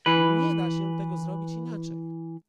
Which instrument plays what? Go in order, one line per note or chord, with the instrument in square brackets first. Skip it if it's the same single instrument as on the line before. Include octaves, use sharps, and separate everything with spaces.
[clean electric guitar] E3 B4